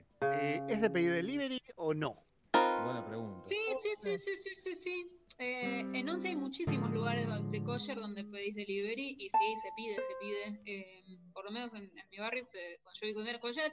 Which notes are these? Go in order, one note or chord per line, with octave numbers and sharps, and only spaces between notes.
C#3
C4 D#4 F4 A#4 B4
G3 C4
A2 D3 F3 G#3
A5
C5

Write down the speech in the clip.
observante. Eh, ¿Es de pedir delivery o no? Buena pregunta. Sí, sí, sí, sí, sí, sí, sí. Eh, en Once hay muchísimos lugares de kosher donde pedís delivery y sí, se pide, se pide. Eh, por lo menos en, mi barrio, se, cuando, yo, vi- era- cuando yo era